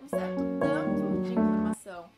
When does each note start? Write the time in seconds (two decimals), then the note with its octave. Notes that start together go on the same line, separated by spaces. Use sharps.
0.13 F#3 C#5
0.37 A#3 C#4
0.61 D#3 C#5
0.87 G3 A#3 D4
1.11 F#3
1.37 A3 D4